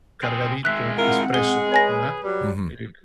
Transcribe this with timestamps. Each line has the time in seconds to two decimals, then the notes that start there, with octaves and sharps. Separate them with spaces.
0.23 C4 G#4
0.65 D#3 G#3 E5 F#6 B6
0.98 C4 E4 F4 A#4 F#5
1.34 G#3 G#4 G7
1.72 B4 C#5 G#5 A#6
2.24 F#3 G3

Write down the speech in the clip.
cargadito, expreso, ¿verdad? Eh,